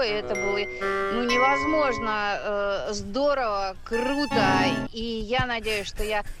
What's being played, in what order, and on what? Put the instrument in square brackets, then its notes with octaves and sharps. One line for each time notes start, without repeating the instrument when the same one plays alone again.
[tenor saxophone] D3
B2
[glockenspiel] C7
[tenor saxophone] G3
[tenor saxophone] C#3 [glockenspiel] C6 B6 C#7
[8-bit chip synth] A5
[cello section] G2 C3 D#3 [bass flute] A3 [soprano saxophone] C#4